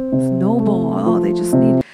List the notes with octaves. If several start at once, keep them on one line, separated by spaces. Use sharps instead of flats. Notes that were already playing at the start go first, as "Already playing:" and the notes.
Already playing: C4
C3
A3
F3
C3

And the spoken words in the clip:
It's noble. Oh, they just need,